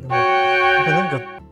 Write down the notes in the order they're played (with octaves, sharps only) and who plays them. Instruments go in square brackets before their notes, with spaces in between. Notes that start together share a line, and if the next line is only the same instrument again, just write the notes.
[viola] F#4 C#5 [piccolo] G5